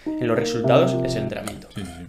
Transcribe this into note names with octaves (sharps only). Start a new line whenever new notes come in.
D#4
A#3
C3
F3